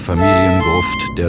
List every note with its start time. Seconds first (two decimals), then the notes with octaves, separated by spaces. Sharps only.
0.17 A4 E5
0.63 C6